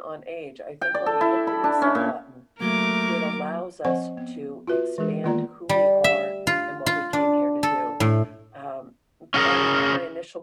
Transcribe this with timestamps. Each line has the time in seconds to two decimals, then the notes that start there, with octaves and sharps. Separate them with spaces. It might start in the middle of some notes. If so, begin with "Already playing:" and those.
0.81 G5
0.94 D5
1.06 A4
1.21 E4
1.47 B5
1.64 D4
1.82 C#4
1.95 A#2
2.61 F#3 A3 A#3 A#4 D6
3.85 F3 C4 C5 D#5 F#5 C#6
4.17 B3
4.68 F4 F#4 B4 E5
4.98 E3 G#3 D4 G#4 A#4
5.23 D#3 A#3 B3 F4 D5 A#5
5.69 G3
6.04 E5
6.47 F4
6.86 F4
7.13 D4
7.63 A4
8.00 A2
9.34 C#4 F4 F#4 G#4 A#4